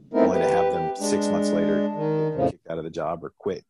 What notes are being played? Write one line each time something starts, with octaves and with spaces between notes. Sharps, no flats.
A3 B3 C4 D#4 E4 A#4
G4 B4
G4
G#3 D4
D#3
F2 A2 C#3 F3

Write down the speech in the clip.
only to have them six months later get kicked out of the job or quit